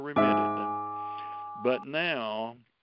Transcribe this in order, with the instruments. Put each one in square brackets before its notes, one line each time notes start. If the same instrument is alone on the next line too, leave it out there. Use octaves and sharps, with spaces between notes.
[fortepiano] G#2 E5 [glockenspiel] G#5 D6